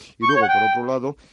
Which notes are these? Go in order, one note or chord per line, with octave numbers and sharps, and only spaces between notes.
C#6
G6
C#5
F#5
G5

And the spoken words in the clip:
Y luego, por otro lado,